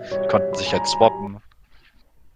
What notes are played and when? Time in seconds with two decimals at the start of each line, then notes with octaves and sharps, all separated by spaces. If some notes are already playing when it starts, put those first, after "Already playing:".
Already playing: B2 G3 D#5 E5
0.11 G3 C#5
0.53 G3 B5
0.66 G#5
0.74 A#5
0.94 G3 G#5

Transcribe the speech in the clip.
die konnten sich halt swappen.